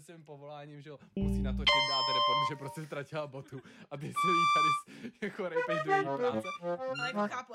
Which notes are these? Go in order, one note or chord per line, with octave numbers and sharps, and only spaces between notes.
A#1 G3
D5 A#5 C6
D6
B4
D#5
G4
C#3
B3
A2
D6
F3
C4
F6
G#3